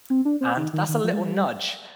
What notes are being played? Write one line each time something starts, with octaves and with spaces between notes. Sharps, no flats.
C4
D4
C4
D#3
D#3
D#3
F3
G#3
G3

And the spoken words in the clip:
And that's a little nudge